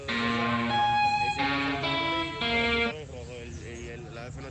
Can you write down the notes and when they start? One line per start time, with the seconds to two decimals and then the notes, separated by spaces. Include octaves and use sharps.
0.09 A#2
0.70 G#5
1.39 C#3
1.83 E4
2.42 A#3